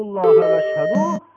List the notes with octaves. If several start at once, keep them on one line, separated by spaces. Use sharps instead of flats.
G4 A4
D#5
G3